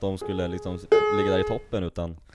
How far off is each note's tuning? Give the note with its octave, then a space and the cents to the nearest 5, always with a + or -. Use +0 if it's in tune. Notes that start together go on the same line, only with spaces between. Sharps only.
G#4 +10
G#4 +30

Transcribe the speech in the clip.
de skulle liksom ligga där i toppen utan